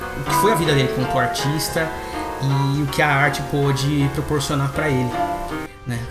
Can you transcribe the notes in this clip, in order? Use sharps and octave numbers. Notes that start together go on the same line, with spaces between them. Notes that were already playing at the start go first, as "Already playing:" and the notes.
Already playing: A#2 F#3 B3
D3 G3 B3 E4
D#3 F#3 A3
A#2 F3 A#3
E2 B2 G#3 B3
A2 F#3 B3
A2 F#3 A#3 D#4
F2 C#3 G3
F#2 D#3 F#3
A#2 F3 A#3 C#4
F#2 C#3 G3
E3 A3 D4 F#4
F#2 C#3 F3
F3 A#3 D4
G2 E3 A3 D4 F4
C3 D#3